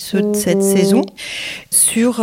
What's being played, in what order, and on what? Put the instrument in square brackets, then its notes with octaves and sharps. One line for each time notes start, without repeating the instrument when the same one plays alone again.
[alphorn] G#3
G3